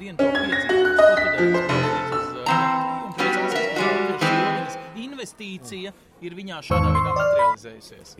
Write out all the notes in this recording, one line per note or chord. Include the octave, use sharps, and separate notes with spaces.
C#4
G#6
A#6
F#4
F#6
D#5
B6
F3
C5
F1
A4
E6
E3 C4 A#5
F#3 G3 B3 C#4 F#4
A#4 E5
G3 G#3 F#4
E3 G#3 C4
E2 G#2 D#3 C5 C#6 E6
C6
D5 F6
B5